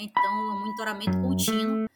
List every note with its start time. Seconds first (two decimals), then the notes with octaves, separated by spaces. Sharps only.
0.17 B5
1.07 F#2
1.48 A3